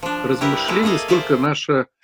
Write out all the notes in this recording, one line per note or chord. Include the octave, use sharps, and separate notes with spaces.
F3 D4
G3 E4 G4 A#4 B4
G3 G#3 A#3 E4 G4 A4
A#3 G#4 A4 D#5 F5
F4 C5 D5 E5 F5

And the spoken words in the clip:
размышления, сколько наша